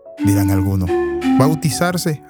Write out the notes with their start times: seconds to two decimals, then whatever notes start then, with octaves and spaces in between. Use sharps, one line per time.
0.19 D4
0.88 F4
1.23 C4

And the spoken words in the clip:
dirán algunos. Bautizarse,